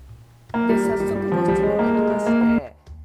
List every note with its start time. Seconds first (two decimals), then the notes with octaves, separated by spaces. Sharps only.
0.54 A#3
0.69 G3
0.85 G3
1.00 G3
1.16 G3
1.32 F3
1.48 G3
1.63 G#3
1.79 A#3
1.95 G#3
2.10 G#3
2.26 A#3
2.41 A#3